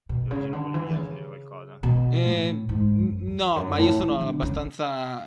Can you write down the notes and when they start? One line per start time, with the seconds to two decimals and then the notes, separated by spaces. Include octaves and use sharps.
0.09 B2
0.31 C#3
0.53 D3
0.74 E3
0.90 D3
0.96 C#3
1.83 B2
2.25 A2
2.69 G#2
2.98 F#2
3.27 E2
3.56 F#2
3.78 A2
3.99 E3
4.21 D3
4.43 C#3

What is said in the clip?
Giorgino, volevi aggiungere qualcosa? Eh, no, ma io sono abbastanza